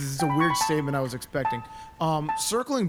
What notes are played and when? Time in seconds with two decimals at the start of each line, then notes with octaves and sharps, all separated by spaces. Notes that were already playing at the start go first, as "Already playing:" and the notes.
0.20 G5
0.30 B5
0.40 C#6
0.50 B5
0.61 A5
1.45 A5
2.29 A5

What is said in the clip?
is a weird statement I was expecting. Um, circling